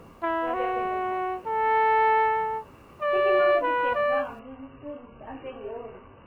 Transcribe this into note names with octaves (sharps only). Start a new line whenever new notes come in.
E4
F#4
A4
D5
B4
D5